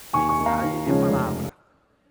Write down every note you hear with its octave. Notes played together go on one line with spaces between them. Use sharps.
D#2 G#5 C#6
G#5 C#6
D#3 A#3
F5 A#5
D#2
C#3 F3 G#3 C#4
F1